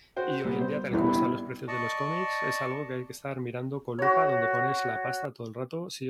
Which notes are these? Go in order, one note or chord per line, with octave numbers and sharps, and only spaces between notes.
F#4 C5 G5
A#2 G3 B3
C5
A1 E2 B2 G3 E4
G2 B2
D5 D#5 A5 C#6
F#4 C#5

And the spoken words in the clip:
Y hoy en día, tal y como están los precios de los cómics, es algo que hay que estar mirando con lupa, donde pones la pasta todo el rato, sí